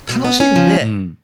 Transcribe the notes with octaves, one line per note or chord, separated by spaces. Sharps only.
B2
B3
C#4
F3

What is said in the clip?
楽しんで、うん。